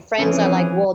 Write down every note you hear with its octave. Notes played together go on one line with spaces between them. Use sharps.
C#3 E3 F3 C4 C#4 G#4 A4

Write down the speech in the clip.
friends are like, well,